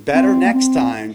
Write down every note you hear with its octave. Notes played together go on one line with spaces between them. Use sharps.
C4
A#3
C4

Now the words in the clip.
better next time